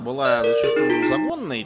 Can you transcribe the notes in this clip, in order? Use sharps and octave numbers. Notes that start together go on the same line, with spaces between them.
D5
A#4
G#4
D#4
F4
D#4